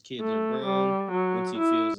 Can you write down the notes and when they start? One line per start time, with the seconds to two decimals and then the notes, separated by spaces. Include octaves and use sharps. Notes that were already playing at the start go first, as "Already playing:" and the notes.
0.20 A3
0.65 G3
1.12 F#3
1.58 E4